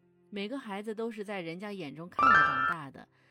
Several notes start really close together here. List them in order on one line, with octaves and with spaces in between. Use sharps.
D6 E6 F6 A6 G6